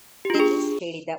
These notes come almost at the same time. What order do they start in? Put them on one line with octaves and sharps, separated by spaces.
G4 F4 D4 G#4